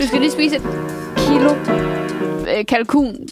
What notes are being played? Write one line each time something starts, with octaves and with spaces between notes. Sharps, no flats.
A4
D#2 D#3 F#3 B4
D#2 D#3 F#3
D#2 D#3 F#3 C5
A4
B4
C5
D#2 D#3 F#3 E5
D#3 F#3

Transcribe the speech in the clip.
Du skal lige spise et kilo øh, kalkun